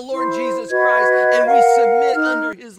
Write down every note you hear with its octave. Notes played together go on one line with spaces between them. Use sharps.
E4 C5
F#4 B4 D#5 G#6
A#4 F5 F#5
D#4 F6